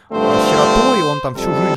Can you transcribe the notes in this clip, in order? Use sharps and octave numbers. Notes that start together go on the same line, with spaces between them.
G2 D3 F3 A3 C4 C5
F2 C3 G3 A4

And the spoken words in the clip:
а, сиротой, он там всю жизнь